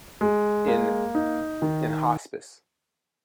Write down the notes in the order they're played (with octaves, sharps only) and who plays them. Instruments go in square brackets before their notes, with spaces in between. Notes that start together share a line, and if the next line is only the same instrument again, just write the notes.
[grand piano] G#3
A#3
D#4
D#3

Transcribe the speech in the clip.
in, in hospice